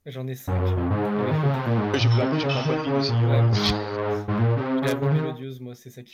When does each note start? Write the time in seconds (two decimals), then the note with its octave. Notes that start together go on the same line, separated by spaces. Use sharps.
0.47 F#2
0.57 F2
0.61 F#2
0.77 F2
0.90 G#2
1.31 D#3
1.43 C#3
1.54 C3
1.66 A#2
1.78 G#2
2.00 A#2
2.21 C3
2.32 D#3
2.44 C#3
2.54 C3
2.65 D#3
2.86 C#3
3.09 A#2
3.30 A#2
3.52 G#2
4.28 G#2
4.39 A#2
4.57 C#3
4.60 C3
4.82 C#3
5.02 C#3
5.11 D#3